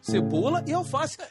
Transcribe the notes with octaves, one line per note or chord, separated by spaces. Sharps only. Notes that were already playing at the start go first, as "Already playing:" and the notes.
A2 C#3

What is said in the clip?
cebola e alface.